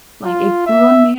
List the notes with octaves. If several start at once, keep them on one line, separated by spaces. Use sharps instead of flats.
F4
E5